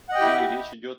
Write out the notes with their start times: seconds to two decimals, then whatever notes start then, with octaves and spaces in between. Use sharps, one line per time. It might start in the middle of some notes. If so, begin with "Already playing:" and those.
0.09 F#5
0.12 D#5
0.15 G5
0.18 G4
0.21 E4